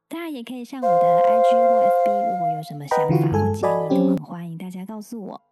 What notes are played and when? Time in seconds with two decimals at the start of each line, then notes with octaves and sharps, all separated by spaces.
0.82 C5 F5
2.91 B4 D#5 F#5 G5 A#5 B5
3.09 D3 E3 F4 F#4
3.32 G2 G#3 A4 G#5
3.63 F#4 A4 D5 D#5 G#5 B5
3.90 F#3 C4 C#4 G4